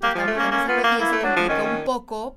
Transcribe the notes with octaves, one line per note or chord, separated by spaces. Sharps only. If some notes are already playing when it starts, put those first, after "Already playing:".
A#3 G4
F3 F4
A3
A#3 C#4
A#3 C#4
B3 F4
A#3
A#3 E4
A3
F#3 D4
F3
D#3 C#4
C#4